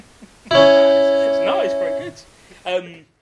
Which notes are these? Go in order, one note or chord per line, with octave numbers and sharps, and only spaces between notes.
C#4 E4